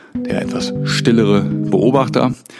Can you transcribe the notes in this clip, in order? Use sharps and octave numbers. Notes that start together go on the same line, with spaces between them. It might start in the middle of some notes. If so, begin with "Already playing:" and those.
B3
G3
B3
G3
D3
G3
B3
D3
G#3
D#4
D#3
D#3
D#3
G#3